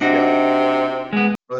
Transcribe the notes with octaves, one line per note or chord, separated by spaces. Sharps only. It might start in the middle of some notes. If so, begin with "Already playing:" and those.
C3 D4 D#4 F#4
G#3 B3